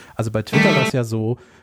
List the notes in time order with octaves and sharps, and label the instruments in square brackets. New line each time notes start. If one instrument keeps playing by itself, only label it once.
[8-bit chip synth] D#3 G3 B6 [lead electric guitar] A3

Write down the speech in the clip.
Also bei Twitter war es ja so,